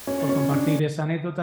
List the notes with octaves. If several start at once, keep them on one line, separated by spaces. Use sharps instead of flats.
C#4
C#4
D4